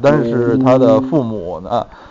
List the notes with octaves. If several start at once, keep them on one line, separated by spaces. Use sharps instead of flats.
A#2
C3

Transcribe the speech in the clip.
但是他的父母呢？